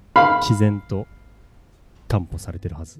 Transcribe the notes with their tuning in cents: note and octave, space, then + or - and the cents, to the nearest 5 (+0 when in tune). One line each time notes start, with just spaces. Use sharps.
F5 +0 B5 +0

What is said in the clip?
自然と担保されてるはず。